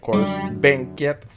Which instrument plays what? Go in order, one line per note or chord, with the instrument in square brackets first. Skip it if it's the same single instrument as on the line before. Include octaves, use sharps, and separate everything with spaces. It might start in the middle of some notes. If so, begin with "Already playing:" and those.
[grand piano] F#2 D3 F#3 [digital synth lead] G3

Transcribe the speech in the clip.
Course Banquet.